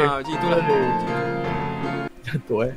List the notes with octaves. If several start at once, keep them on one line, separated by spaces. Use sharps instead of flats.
A#5
C#3 F3 A3 A5
A#5
A5
A#2 F3 A3 D#4 A#5
A5
C#3 F3 A#3 F4
F2 C#3 F#3 A3
C#3 A3 C#4 F4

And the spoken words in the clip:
Ah, macam itulah. Macam itu. Jatuh eh.